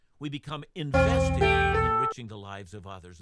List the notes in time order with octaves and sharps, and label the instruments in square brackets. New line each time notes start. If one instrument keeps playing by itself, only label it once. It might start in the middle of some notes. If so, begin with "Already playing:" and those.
[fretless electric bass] B1 E2 [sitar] C4
[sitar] A3 G4
A4